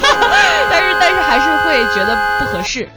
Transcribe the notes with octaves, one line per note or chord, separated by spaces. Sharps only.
G#4 C5 F#6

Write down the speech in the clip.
但是但是还是会觉得不合适。